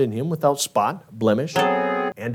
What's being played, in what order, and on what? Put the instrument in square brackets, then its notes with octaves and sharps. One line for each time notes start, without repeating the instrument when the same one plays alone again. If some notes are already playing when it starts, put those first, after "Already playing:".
[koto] F#3 A4 [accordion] B3 C4 G#4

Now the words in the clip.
in him without spot, blemish, and